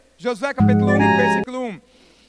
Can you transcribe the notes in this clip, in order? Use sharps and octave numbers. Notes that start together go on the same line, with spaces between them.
G#2 F3 G#3 F#5
F#4 D5
C#4 G4 G#5 A#5